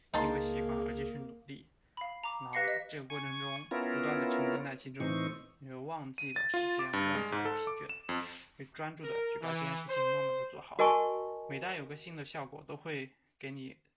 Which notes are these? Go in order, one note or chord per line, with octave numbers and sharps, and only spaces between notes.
C#2 A#3 D#4 G#4 A5 C6
F5 B5
A#5 D6
G4 B4 F5 A#6 C7 C#7
D#5 B6
G#5 C#6
B3 C#4 E4 F4 A#4
A2 E3 C4 D#4 C#6
D#7
A6
F4
D6
G2
G#3
G#2
A4
D6
E7
F2
A#4
E3
C5
F#4 A#4 D#5 G#5 A5 C#6